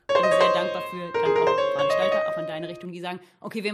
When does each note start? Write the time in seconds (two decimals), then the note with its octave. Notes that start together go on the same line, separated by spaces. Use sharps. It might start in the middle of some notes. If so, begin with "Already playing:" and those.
0.09 C#5
0.15 C5
0.23 D#5
0.31 C#5
0.41 C5
1.14 A#4
1.25 G#4
1.36 A#4
1.47 C5
1.58 C#5
1.79 C#5
1.90 D#5
2.02 C#5
2.12 D#5